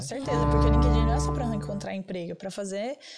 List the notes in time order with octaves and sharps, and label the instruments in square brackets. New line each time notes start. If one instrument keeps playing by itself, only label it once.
[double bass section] C2 A#2 D3